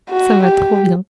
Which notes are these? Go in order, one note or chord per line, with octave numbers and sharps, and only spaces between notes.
F#4
G4